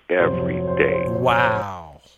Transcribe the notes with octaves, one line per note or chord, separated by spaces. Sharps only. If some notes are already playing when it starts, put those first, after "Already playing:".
F2 C3 F#3 C5
C#5
C5
C#5
C5
C#5
C5
C#5
C5
C#5
C5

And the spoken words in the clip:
every day. wow.